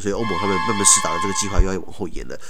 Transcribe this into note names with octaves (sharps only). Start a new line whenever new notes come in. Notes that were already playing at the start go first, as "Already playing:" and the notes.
A5 C6 C#6 G#6